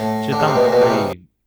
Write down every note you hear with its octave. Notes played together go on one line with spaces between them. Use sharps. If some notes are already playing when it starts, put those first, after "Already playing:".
Already playing: A2
D3
C#3
C3
B2
A#2
B2
C3
C#3